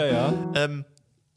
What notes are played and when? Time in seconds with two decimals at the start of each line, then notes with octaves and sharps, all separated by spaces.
0.10 E3 B3
0.30 F#3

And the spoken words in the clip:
Ja, ja. Ähm,